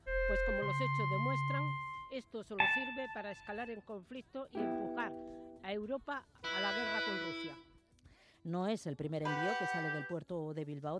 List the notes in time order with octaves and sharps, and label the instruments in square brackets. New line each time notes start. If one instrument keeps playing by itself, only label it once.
[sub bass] F1 [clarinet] C5
[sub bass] C#3 [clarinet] C6
[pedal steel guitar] A5
[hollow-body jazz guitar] B3 E4 G4
[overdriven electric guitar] E4 [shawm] B4
[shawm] G4 [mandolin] B4 [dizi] F#5